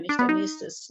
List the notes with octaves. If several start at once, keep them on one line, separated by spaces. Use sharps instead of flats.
D4
B3
D#4